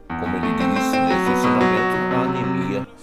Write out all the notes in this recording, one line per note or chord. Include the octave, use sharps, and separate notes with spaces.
E2
E2
A3
C4
C4
C4
F#3
B3
B2
F#3
F#3
F#3
C3
C3
C3
C3